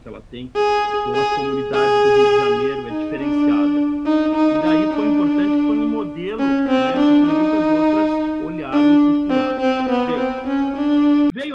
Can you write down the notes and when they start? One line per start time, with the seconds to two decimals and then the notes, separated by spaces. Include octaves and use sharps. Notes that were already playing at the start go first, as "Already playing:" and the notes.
0.55 G#4
1.14 G#4
1.73 G#4
2.90 D#4
3.19 D4
4.06 D#4
4.35 D#4
4.63 D#4
4.93 D4
6.39 C#4
6.69 C4
6.97 D4
7.26 D#4
8.73 D4
9.30 C4
9.60 C4
9.89 B3
10.18 C4
10.47 C#4
10.76 D4